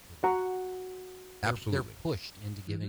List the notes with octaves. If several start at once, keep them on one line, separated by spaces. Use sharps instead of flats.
F#4 F#5 A#5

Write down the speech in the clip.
kid an F. They're, Absolutely, they're pushed into giving